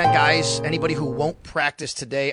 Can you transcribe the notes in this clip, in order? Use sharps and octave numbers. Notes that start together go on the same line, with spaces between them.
A#2 C#3 G5